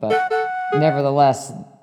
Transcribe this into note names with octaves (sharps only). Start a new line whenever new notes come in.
A4 F#5
A4 F#5
G#4